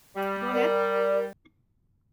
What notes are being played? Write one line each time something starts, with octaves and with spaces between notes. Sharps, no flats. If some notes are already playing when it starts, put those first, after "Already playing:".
G3
A#4 D5